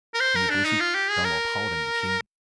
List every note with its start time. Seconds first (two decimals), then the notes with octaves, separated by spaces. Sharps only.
0.14 A#4
0.20 C5
0.35 A#4
0.50 D4
0.65 D#4
0.80 F4
0.95 G4
1.10 G#4
1.25 A#4